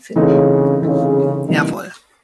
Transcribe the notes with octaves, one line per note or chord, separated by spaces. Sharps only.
C#3 E3 A3 C4 D#4
C#3 E3 A3 C4 D#4
C3 E3 G3 A#3 D#4